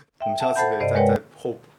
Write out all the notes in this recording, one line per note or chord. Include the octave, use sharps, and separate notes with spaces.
E5 G5
E5 F#5 A5
A4 C5 F#5 A5 B5 G6
G2 C3 C5 D5 D#5
G#3 A#4 B4 C#5 F#5 G5